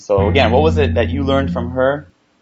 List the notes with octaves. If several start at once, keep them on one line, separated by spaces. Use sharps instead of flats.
F2 F3 G3 A#3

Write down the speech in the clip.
so again, what was it that you learned from her?